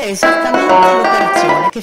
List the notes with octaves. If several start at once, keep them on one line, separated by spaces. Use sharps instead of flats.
E4
F#4
F#3
F#4
G4
G4
F4
B5